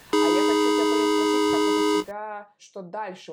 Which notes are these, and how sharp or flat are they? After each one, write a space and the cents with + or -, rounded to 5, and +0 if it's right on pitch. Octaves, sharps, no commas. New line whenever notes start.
D#4 +0 G#4 +0 B5 +0